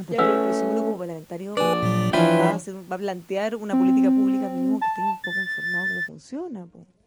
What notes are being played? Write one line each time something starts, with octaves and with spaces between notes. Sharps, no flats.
A3 C#4 B4 F#5 E6
A#1 D4 B4 D5 G#5
A#2 F#3
E3 F3 C#4 D4 F4 B4 E5 G5
C4
A5
A6